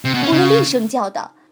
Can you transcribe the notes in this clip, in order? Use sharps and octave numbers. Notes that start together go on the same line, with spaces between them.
C3
B2
C#4
C#3